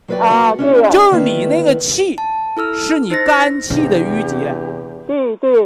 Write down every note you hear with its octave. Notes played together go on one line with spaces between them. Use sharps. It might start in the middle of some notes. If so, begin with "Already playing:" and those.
F#3 F#4 B4 C5 D5 G5
A#3 F#4 B4 F#5
C#4 D4 E4 G#4
D3 D#3 A#3 B3 E4 B4
A5
E4 A4 E6 F6
D#4 C5 A6 A#6
E2 C3 D4 G4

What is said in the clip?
啊，对呀。就是你那个气，是你肝气的郁结。对对。